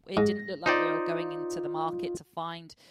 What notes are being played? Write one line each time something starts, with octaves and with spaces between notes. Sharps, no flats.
G#2 A#6
D#4 F4 C5 D5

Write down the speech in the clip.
it didn't look like we were going into the market to find